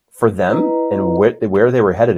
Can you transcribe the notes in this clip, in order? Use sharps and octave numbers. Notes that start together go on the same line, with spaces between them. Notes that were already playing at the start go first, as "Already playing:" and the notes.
E4 B4 D#5 A#5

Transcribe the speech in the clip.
for them and wh- where they were headed.